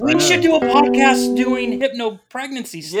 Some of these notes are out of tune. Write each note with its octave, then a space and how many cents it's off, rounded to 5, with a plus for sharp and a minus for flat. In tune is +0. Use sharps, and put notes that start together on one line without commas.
F4 +0 D#5 +0
B3 +0 G4 +0 B4 +0